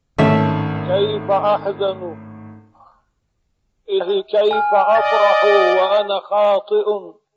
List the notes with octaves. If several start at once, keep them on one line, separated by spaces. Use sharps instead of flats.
G#1 A2 D#3 A3 C#4 E5
G#5 F6
D5 D#5 A6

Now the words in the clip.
كيف أحزن؟ إلهي كيف أفرح وأنا خاطئ؟